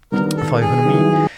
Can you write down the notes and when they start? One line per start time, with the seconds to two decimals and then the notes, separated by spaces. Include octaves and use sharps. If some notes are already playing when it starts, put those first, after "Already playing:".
0.12 D#3 G3 B3 D4 A#4
0.37 A4
0.61 G#4
0.86 D#3 F#3 B3 E4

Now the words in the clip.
for økonomi